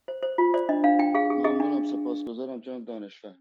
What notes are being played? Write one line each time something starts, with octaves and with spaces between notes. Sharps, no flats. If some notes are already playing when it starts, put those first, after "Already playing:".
C5
C5
F4
C5 D5
D4 D#5
D4 F5
D4 G5
G#4 F5
G#4
G#4 D#5
D4